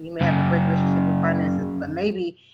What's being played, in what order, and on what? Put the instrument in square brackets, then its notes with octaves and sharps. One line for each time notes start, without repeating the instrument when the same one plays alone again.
[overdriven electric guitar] F#2 C#3